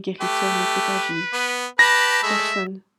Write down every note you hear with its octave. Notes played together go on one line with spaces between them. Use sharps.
A3 G4 B4
B3
G4 B4 A5 B5 A#6
G#3 A3 E5